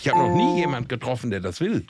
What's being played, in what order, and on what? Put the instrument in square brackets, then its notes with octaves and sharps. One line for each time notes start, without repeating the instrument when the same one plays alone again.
[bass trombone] F3 [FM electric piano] A5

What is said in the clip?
Ich habe noch nie jemand getroffen, der das will.